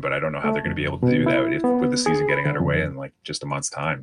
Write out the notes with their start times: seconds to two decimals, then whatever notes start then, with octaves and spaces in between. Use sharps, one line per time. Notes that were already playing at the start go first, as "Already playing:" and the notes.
0.44 A3
0.65 F2
1.03 B2
1.26 E4
1.64 B3
2.06 G#4
2.29 B5
2.45 D3
2.60 F2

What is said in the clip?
But I don't know how they're going to be able to do that if with the season getting underway in like just a month's time.